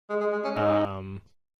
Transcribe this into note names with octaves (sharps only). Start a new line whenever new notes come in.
G#3
G#3
G#3
C#4
D#4